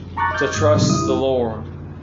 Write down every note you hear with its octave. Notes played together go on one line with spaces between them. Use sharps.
A5 A#5 C#6 D6 F#6 A6
D#5 C#6 D6 F6 G6 A6
G#2 D#6 G#6
B2 D3 F#3 G3 D#4
G3 E4 D#6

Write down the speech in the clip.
to trust the Lord.